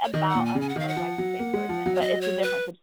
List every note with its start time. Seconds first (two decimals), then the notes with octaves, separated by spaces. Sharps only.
0.04 C#5
0.13 D#3 D#5
0.29 F#5
0.35 A#2
0.45 G#5
0.55 C#3
0.61 G#5
0.69 F#5
0.76 D#3 F5
0.88 F#5
0.96 F3
1.18 F#3
1.39 A#3
1.53 G#3
1.69 F3
1.86 F#3
1.95 C#5
2.00 F#3 D#5
2.21 C#5
2.43 B4